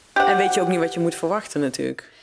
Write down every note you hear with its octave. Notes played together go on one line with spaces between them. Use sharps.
G4 F#5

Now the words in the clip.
en weet je ook niet wat je moet verwachten natuurlijk.